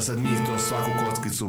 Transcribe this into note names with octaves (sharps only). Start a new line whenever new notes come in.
A#2 A3 A4